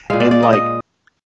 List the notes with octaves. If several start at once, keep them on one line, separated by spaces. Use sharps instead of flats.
A#2 G#3 F5
D5
D5
D#5
D#5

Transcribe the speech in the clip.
And like